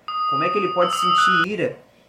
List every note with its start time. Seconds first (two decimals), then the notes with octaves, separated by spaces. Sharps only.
0.08 D#6
0.82 E6
0.93 D#6
1.03 E6
1.18 F#6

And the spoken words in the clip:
Como é que ele pode sentir ira